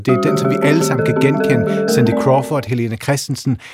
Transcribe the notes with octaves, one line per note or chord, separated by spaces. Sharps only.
G3 F#4
D#3 G4
G3 G4
C4 G4
D#3 G4
D#3 A4
C4 G4
G3
A4
D#3
G3 G4
A4
A3 A#4
C4
D5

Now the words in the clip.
Det er den, som vi alle sammen kan genkende. Cindy Crawford, Helena Christensen,